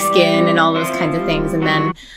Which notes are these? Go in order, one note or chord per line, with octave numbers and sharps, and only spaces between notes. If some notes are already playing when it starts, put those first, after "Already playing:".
Already playing: E3 G3 G4
C4
F3 E4 F4
G3
E3 F#3 F#4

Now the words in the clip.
skin and all those kinds of things. And then